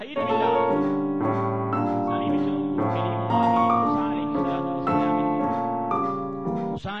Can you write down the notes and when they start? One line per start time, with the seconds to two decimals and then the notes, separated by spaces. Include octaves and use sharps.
0.16 A#2 A3 C#4 C#5
0.29 A4
0.42 A#4
0.55 C#5
0.69 D3 G3 C#4
1.20 A2 G3 C#4
1.73 A#2 G3 D4 E6
2.07 C#6
2.26 D3 G3 C#4
2.78 A2 F3 C#4
3.30 A#2 F3 A#3 C#4 A#5
3.43 A#5
3.56 C#6
3.70 D6
3.82 D3 A3 D4
4.35 C#3 F3 C#4
4.87 D3 F3 A3 E6
5.39 A#2 A3 C#4
5.91 C#3 G3 C#4 D6
6.44 E3 G3 A#3